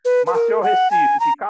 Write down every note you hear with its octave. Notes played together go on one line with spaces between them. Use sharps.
B4
B4
A#4
F#5
G#5
A#5